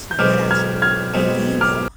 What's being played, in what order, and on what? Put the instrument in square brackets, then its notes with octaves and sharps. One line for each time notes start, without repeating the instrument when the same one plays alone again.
[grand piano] G6
[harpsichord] B1 B2 G#3 C4 [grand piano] D6 F6
[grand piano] F6 G#6
F6 G#6
[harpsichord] B1 B2 G#3 C4
[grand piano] D6 F6